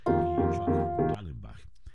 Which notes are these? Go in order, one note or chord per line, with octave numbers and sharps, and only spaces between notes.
F2 D#3 A#3 F4 G4
F2 D#3 A#3 G4
F2 D#3 A#3 G4
D#3 A#3 G4